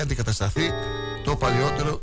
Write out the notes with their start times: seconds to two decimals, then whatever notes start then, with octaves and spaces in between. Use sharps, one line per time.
0.56 A2 D4 G4 G#4 C#5 A#6
1.44 C3 F3 G3 G4 A4 F5